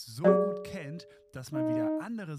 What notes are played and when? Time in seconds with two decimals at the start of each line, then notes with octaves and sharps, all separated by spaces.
0.24 F#3 G#4 D5
1.54 D#4